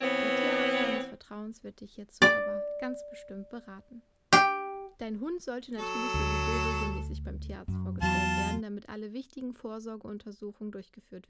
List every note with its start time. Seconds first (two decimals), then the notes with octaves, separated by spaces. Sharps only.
0.01 E3 B3 C4 C#5
2.22 D5
4.33 G4
5.78 F#3 A4
6.14 D2
7.68 F#2
8.02 E2 F#3 F4 A5